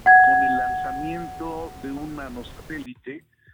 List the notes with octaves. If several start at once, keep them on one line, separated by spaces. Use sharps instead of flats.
F#5 G#6